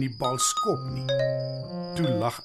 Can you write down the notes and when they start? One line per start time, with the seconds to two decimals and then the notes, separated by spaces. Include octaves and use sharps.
0.24 D#6
0.40 D#6
0.57 D#6
0.72 C3
1.09 C#5
1.19 D#5
1.67 F3
2.04 C5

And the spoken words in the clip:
die bal skop nie. Toe lag